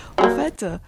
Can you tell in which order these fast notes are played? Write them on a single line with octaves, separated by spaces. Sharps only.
F#3 G#3 A#3